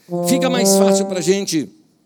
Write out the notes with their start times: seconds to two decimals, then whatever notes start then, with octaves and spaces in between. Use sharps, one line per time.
0.11 F3
0.55 G3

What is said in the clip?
fica mais fácil para a gente